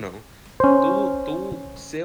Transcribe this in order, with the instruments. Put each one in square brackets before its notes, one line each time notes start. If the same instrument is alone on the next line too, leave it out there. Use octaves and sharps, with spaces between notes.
[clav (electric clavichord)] C#4 C5